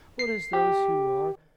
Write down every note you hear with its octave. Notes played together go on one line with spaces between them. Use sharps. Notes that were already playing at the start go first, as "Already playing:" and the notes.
C7
G4